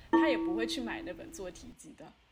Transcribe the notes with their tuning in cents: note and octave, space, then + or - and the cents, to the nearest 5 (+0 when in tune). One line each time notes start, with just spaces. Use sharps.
E4 +0 C#6 +45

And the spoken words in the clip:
他也不会去买那本做题集的，